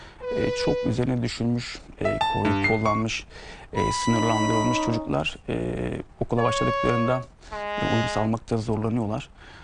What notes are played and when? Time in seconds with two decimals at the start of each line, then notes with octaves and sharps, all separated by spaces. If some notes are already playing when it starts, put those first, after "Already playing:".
0.22 B4
2.05 E5
2.21 A5
2.45 G2
2.64 C7
2.86 C#6
3.77 B5
4.08 C#4 D#4
6.39 C#5
7.53 G#3